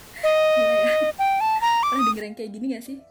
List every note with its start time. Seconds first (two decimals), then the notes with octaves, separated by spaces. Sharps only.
0.24 D#5
1.19 G5
1.41 A5
1.61 A#5
1.83 D6
1.99 D#6